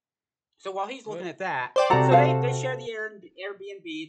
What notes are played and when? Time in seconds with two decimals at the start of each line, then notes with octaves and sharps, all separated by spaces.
1.76 C5 D5 G5
1.90 C3 F#4 A4 A#5
2.11 A4 C5 F5